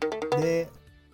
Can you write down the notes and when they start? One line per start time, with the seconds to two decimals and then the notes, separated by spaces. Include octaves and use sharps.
0.02 D#3
0.12 A3
0.22 D#3
0.32 B3
0.42 A#3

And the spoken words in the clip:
で、